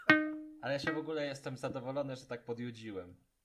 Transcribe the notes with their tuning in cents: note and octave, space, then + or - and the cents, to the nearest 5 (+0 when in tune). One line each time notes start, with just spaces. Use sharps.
D#4 -20
D#4 +40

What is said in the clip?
Ale ja się w ogóle jestem zadowolony, że tak podjudziłem.